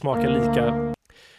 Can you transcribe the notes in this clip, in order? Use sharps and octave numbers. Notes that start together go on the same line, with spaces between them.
D2 A#3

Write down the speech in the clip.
smakar likadant